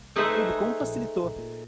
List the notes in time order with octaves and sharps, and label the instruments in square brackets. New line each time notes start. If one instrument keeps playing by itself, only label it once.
[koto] A3 D#4 G#4 B4 C5 E5